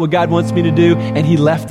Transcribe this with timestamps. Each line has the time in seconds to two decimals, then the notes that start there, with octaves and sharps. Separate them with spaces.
0.16 A2 C4